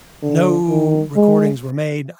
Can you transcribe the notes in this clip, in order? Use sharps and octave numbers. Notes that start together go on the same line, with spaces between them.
D3
D#3
G#3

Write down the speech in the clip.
no recordings were made.